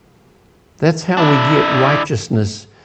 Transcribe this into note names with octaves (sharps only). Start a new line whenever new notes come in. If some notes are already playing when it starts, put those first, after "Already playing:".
D4 E4